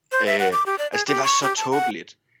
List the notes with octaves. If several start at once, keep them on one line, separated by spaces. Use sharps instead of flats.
C5
E5
F#5
D6
G4
D5
G#4
G4
C#6
G4
A5
F#5